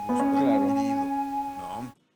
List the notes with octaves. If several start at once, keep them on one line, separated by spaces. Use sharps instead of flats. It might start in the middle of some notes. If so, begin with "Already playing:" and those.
Already playing: G#5
B3
C#4